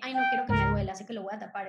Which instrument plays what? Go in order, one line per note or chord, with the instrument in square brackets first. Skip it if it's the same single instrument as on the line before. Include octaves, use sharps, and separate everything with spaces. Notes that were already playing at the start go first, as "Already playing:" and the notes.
[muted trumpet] G5
[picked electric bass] C#2 G#2 [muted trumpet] A#4